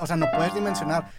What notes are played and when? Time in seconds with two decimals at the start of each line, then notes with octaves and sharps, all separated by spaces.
0.22 E5
0.33 G2 F5
0.67 G2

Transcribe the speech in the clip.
O sea, no puedes dimensionar.